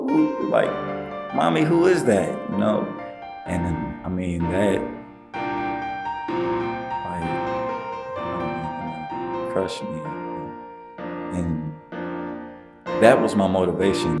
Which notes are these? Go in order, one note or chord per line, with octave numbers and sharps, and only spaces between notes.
A#4
C5
C5
D2 D3 G3 D5
F5
D5
G5
F5
D2 D3 G3 F5
A#5
G5
F5
C5
D5
C2 A#2 A#3 D4 C5
D5
F5
G5
C2 A#2 A#3 D4
C2 A#2 A#3 D4
C2 A#2 A#3 D4 G5
G5
G5
A#5
C2 A#2 F3 C4 A#5
G5
A#5
C2 A#2 F3 C4 G5
C5
A#4
C5
C2 A#2 F3 C4 D5
G5
A#5
F5
G5
C2 A#2 F3 C4 A#5
C5
A#4
C5
F2 F3 A#3 D4 A#4
F2 F3 A#3 D4
F2 F3 A#3 D4
F2 F3 A#3 D4 C5
A#2 F3 A#3 D4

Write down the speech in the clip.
who, like, mommy, who is that? You know? And then, I mean, that, like, I don't know, man, it like crushed me, you know? And that was my motivation